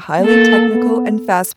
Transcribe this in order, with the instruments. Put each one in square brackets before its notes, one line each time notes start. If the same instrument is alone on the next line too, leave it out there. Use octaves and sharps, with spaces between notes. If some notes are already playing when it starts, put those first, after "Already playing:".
[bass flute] B3
[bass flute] A#3 [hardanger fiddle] A4
[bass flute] B3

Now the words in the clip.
highly technical and fast